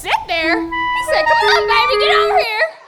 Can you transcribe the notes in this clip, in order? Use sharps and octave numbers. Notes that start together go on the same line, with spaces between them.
E4
B5
D#5
A#5
G#4
D6
G#4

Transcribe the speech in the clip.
sit there. He said, come on, baby, get over here.